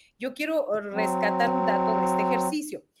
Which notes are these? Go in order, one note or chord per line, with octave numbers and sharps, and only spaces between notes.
F#3 C4